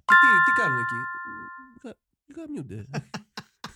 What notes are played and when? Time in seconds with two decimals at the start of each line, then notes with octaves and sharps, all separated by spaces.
0.09 C6 F6 A6